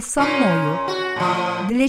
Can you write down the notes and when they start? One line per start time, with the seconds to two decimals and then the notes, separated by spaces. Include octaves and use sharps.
0.17 A#2 C#4
0.88 F#4
1.16 A2 F3